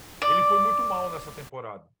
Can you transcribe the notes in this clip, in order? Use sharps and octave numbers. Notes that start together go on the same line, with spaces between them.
D5